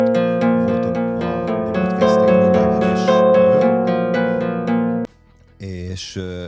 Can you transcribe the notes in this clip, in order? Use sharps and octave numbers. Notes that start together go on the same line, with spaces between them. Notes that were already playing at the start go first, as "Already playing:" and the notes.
Already playing: A#2 C5
F3
A#2
F3
A#2
F3
A2
F#3
A2 C5
F#3
A2
F#3
A2 C5
F#3
A#2
F3
A#2 B4
F3
A#2